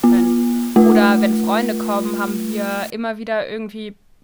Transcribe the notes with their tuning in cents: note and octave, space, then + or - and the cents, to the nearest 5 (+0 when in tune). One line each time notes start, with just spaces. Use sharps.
B3 -45 F4 +0
A3 +0 F4 +0 A#4 +45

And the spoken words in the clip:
können. Oder wenn Freunde kommen, haben wir immer wieder irgendwie